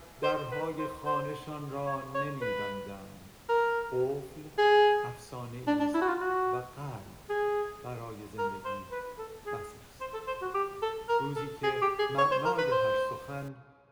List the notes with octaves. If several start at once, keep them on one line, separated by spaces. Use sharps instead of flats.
C5
B4
C5
C5
C#5
C#5
B4
A#4
G#4
D4
D4
E4
F#4
F4
F#4
G#4
A#4
C5
B4
A4
G#4
C5
A4
C5
F#4
G4
A4
A#4
A4
G#4
G4
G#4
C#5
C5
A#4
B4
C5